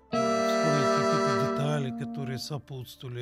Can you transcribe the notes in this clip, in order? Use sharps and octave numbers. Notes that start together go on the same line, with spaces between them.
G3 A#3 E5